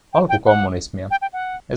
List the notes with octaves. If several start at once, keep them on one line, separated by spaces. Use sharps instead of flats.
G5
G5
F#5
G5
G5
F#5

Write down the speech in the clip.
alkukommunismia, ja